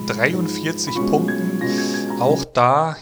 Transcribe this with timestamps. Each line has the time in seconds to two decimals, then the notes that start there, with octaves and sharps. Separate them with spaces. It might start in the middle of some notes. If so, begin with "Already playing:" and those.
Already playing: G#2 F3 G#3 B5
0.29 G#2 F3 G#3
0.87 B5
0.95 B2 G#3 C#4 F4 C#6
1.28 G#6
1.61 B2 G#3 C#4 F4 A#6
1.78 G#6
1.94 G#6
2.10 A#5
2.26 C#3 F#3 G#5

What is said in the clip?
43 Punkten. Auch da,